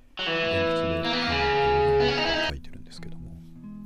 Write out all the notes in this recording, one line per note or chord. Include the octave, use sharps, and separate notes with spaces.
F#3
E3
A#3
B3
A#3
C#3
B3
C#4
D#4
E4
D#4